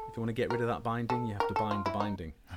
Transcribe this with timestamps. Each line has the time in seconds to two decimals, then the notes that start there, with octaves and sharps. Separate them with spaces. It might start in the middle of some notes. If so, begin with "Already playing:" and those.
Already playing: A4
0.50 A#4
1.10 A4
1.40 A#4
1.56 A4
1.71 F4
1.86 E4
2.00 D#4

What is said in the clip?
if you want to get rid of that binding, you have to bind the binding.